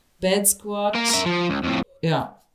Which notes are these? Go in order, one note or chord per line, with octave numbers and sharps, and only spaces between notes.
A#3 A#4
A#4 E5
F3
C#2
F2 A2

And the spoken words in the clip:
Belt Squat, ja.